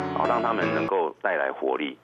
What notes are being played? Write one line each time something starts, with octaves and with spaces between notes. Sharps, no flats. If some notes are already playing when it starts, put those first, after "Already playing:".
Already playing: F#2 D3 F#3 F#5
E5
A2 E3 C#5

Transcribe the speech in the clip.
啊，让他们能够带来活力。